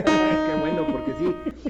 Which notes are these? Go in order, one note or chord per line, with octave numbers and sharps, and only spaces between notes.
D#4